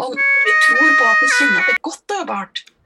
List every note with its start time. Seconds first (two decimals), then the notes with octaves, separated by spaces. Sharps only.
0.17 C#5
0.45 D#5
0.75 D#5
1.32 B4
1.59 F#4